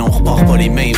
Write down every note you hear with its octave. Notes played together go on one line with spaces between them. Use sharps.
F#2
G2
F3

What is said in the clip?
on repart pas les mains